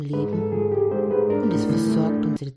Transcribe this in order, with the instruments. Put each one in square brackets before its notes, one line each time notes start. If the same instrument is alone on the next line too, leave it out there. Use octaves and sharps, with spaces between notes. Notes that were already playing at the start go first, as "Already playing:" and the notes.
[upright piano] G#2 [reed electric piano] B4
[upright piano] G#2 [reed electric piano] A4
[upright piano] F3 [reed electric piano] G#4
[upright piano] G#3 [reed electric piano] G4
[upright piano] G#2 [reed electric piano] C5
[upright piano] G#2 [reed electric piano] B4
[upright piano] D4 [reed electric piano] A#4
[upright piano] A2
E3
A3
D4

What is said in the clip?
Leben und es versorgt unsere